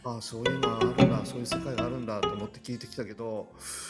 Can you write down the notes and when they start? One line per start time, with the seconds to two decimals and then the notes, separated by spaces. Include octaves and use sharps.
0.46 B4
0.63 G#4
0.81 F#4
0.99 C#2 B2 F#3
1.52 E4
1.78 E4
2.23 G#4